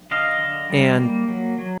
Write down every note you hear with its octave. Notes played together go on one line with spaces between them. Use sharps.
D3 D#5 F5
D3
G3
A#3
F#3
F#3